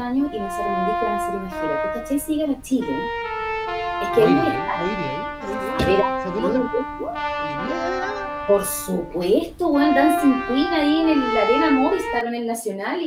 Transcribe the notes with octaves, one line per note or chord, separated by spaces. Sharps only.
F4
D#4
A#4
A4
F4
G4
D4
C4
D4
D4
C4
D4
F4
G4
A4
A#4